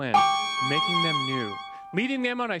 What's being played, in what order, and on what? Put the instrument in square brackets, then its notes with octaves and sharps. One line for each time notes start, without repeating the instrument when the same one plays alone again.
[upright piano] G5 D6 [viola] C#6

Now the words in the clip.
in, making them new, leading them on a